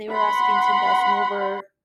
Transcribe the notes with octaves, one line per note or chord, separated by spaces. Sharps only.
F#5 B5 C6